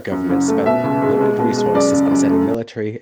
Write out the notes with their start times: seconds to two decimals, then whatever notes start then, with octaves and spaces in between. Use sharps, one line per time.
0.11 F#2
0.29 F#1
0.48 A3
0.66 B2 E5
0.84 C#2
1.02 G#3
1.21 G#3
1.38 B2
1.57 G#3
1.74 F#2 D5
1.92 C#3
2.11 F#2
2.30 A3